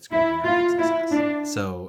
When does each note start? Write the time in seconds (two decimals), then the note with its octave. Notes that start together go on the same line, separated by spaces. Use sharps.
0.12 E4
0.45 F4
0.79 E4
1.12 D4